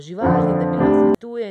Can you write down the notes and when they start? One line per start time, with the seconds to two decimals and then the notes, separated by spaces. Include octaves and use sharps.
0.21 F2 D3 F3 C4
0.77 D2 C3 G3 D4